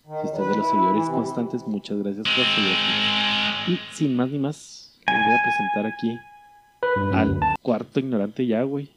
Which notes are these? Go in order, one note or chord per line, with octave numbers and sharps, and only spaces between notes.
D#3
E2
B4
E4
E4
E3
C3
G#3 C4
G#5
B4
G2
F#2
D2
A5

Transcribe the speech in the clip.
Si usted es de los seguidores constantes, muchas gracias por seguir aquí. Y sin más ni más, les voy a presentar aquí al cuarto ignorante ya, güey.